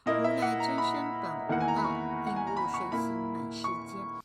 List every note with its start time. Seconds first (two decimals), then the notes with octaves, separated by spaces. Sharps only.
0.06 A#2 A#3 E4 D#5
0.24 E5
0.42 F#5
0.60 A#5
0.78 B5
1.49 E2 D#3 A#3 E4 F#5
1.61 G#5
1.68 A#5
1.77 B5
1.84 C#6
2.27 F#5
2.36 G#5
2.47 A#5
2.57 B5
2.74 C#6
2.92 A#2 A#3 E4 B5
3.64 C#6